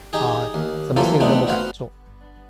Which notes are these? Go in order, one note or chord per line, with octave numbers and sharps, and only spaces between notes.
D#4 G4 G#4
D#2
E3 F#3 A#3 F4 A4 C5
A3 B3 C4 D4 D#4
F#4 B4 C5 F5